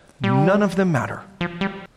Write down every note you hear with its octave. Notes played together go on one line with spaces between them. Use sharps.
G3
F3
G3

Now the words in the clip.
none of them matter.